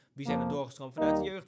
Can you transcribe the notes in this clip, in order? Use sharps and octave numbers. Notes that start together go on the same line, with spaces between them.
F2 F3 A#3
D#2 D#3 G3 A#3 D#4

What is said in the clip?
Wie zijn er doorgestroomd vanuit de jeugd?